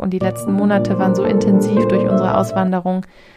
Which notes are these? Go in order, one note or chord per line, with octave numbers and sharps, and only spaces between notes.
A#2 D5
G3 D4
A#2 D5
C5
G3 D4
A#4
A#2 A4
G3 D4
A#2 C5
D5
G3 D4
E5
A2 E5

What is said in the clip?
Und die letzten Monate waren so intensiv durch unsere Auswanderung,